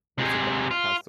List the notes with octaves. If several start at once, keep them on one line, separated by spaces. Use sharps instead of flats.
C3 G#3
F4